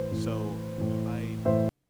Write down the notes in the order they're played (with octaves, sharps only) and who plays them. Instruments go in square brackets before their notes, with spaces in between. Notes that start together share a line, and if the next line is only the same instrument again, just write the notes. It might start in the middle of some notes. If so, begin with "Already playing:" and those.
Already playing: [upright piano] A2 E3 B4 C5
A2 E3
A2 E3
A2 E3 C5 E5